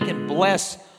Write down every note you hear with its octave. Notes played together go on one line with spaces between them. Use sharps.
D3 G#3 B3 F4 G#4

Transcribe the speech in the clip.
can bless